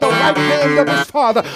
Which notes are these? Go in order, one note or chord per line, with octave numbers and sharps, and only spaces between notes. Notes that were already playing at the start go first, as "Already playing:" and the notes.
A3
E3 G3
D3 F#3
D3
C#3 E3